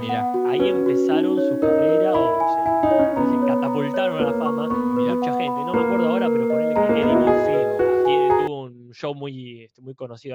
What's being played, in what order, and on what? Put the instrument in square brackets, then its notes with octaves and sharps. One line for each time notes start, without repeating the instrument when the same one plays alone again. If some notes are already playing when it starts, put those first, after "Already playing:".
Already playing: [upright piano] B3
[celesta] F#5
F#4
[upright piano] C#4 [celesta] B4
[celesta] F#4
D#4
C#5
[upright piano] D#4 [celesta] A#4
[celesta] A#4
[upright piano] E4 [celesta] B5
[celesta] G#5
[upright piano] E4 [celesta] G#5
[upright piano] D#4
[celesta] C#5
[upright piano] C#4
[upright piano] B3 [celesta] A#5
[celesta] C#5
A#5
C#5
[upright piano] A#3 [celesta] B4
[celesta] C#6
[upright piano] B3 [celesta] C#6
[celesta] B4
F#5
B5
[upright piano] A#3 [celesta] B4
[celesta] B4
A#4
D#5
[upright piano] G#3 [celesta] A#5
[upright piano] A#3
[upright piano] B3 [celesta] D#5
[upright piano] E4
F#4
[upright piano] G#4 [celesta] D#5
[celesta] B4
[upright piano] F#4 [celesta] B4
[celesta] G#5
[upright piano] G#4 [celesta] A#5